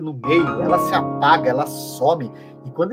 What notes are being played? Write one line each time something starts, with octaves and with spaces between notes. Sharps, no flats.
C#3 C#6
F6
D#6
F3 A#3 D#4
C#6
C#3
D#4